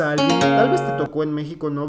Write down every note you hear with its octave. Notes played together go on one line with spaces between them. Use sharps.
C#4
A#3
C#3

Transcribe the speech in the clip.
a alguien, tal vez te tocó en México, ¿no?